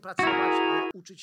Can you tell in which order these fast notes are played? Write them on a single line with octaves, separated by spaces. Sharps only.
F#4 E4 A#4 G#4